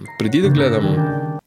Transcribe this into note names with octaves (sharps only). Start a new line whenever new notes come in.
A#5 C7
C#5 F#5
G#1 C#3 A#3 D4 G6 A6
A#5 B5 E6 F#6 A6 A#6
D#3 G3 G#4 A#4 D5
G5 A5 D6 G6 A6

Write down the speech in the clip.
преди да гледам